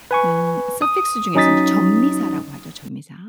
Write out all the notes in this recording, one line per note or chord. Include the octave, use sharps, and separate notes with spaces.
B4 G#5 C#6
D#6
F#3 C#4 D#4 D#6 A6 B6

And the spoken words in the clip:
음 서픽스 중에서 이제 전미사라고 하죠, 전미사.